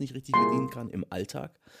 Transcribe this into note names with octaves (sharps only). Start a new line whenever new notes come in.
A#2 G3 A#3 E4 G#4 C6